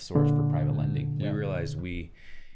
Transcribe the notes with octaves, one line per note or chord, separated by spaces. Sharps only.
A#2 D3